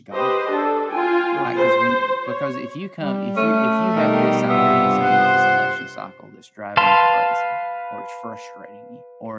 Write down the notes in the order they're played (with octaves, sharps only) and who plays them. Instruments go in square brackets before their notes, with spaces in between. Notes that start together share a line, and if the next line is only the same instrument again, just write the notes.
[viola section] G4 B4 C5 D#5
D4 A4
F4 G5 G#5
C5
C#5
[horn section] G3
[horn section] A3 [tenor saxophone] C#4
[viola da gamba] B2 G3 [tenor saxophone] D#3
[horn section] G2 C3 F4 [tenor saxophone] B3 [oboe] E5
[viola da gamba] C5 [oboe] F#5
[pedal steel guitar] B4 F5 A5 C6